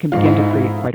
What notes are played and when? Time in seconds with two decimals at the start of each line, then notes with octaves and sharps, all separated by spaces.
0.12 G#2 F4
0.26 E4
0.38 D#4
0.51 E4